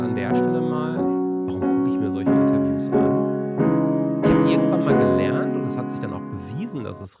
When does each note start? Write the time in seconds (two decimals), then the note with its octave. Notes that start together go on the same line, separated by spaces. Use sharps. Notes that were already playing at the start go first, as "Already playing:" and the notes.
Already playing: B2 F#3 B3
0.30 B2 F#3 B3
0.96 F#3 C#4 F#4
1.61 F#3 C#4 F#4
2.26 C#3 G#3 C#4 F#4
2.92 C#3 G#3 C#4 F#4
3.57 C#3 E3 G#3 D#4
4.23 C#3 E3 G#3 D#4
4.88 C#3 G#3 B3 F#4